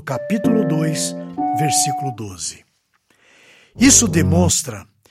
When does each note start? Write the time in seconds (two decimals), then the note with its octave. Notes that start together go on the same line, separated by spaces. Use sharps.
0.12 D5
0.44 F3 C4 A#4
1.38 D4 F#5
3.77 G1
4.09 F#2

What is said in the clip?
capítulo 2, versículo 12. Isso demonstra